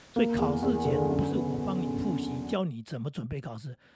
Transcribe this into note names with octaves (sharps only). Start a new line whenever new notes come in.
A#3
E2
E2
D3
F#2
B3